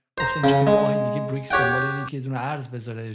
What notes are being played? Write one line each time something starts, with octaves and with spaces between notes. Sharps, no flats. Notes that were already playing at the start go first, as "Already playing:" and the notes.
C5 A#5
C#3
G#3
G4 C#5 F#5 G5